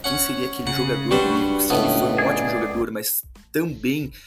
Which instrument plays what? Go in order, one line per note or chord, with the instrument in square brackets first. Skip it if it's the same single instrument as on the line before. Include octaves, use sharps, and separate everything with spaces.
[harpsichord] C#4 F#5
[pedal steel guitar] C#3 [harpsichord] F#5
[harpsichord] G3 B4 C5 [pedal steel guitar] D4 F#4 C#6
[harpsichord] C#2 A2 B3
[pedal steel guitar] G#4 D5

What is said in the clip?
Quem seria aquele jogador do Eagles que foi um ótimo jogador, mas também